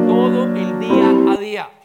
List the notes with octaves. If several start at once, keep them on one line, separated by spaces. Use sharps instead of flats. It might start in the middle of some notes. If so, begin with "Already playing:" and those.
Already playing: F#3 A#3 D4
G3 C4 E4